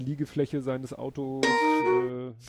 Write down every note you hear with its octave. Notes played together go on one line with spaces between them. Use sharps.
B3 A#4
D#4
F#4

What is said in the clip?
Liegefläche seines Autos, äh,